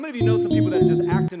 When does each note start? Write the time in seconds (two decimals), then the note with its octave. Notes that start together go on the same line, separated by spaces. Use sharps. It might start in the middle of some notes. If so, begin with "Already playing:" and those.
0.20 A#2 A3 C#4 F4
0.51 A#2 A3 C#4 D#4
0.74 F#4
0.81 D#3 A3 C4 F4
1.12 D#3 A3 F#4